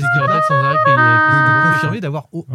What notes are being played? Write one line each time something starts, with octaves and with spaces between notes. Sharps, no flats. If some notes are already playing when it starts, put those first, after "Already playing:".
F5
C#5
D#5
C#5
C#5
D#5
C#5
D#4